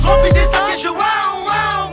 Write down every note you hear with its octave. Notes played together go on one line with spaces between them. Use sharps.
C#5 C6
G4